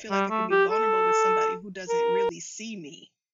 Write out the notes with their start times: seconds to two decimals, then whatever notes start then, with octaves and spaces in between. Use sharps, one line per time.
0.11 G3
0.30 A3
0.51 G4
0.71 A4
1.89 A#4